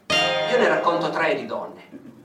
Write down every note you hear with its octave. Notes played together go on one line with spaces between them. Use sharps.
G#2 D#3 F3 D#5 F5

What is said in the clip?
Io ne racconto tre di donne,